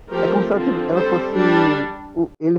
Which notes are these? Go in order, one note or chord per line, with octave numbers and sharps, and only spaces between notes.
F3 A3 C4 G4 A#4
D3 F3 C4
G3 C4 A4 C5
G3 D4